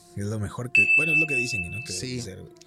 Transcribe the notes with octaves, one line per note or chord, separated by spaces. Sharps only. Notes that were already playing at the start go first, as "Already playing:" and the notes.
E7